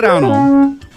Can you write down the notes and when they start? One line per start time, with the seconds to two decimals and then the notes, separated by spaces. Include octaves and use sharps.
0.02 A4
0.09 C5
0.16 C#5
0.22 G4
0.29 C#4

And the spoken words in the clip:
ráno.